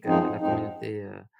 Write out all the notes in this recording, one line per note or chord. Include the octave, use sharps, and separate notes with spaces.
F#2 F3 G#3 C4 D#4
F#2 F3 G#3 C4 D#4